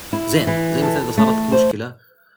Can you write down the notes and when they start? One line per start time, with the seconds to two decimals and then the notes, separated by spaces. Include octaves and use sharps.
0.13 E4
0.47 E3
0.82 A4
1.18 A3
1.52 C5